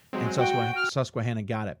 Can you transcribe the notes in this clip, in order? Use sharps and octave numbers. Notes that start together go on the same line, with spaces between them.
F#3 G#3 C4
F#4 G5
F6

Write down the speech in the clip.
and Susquehanna, Susquehanna got it.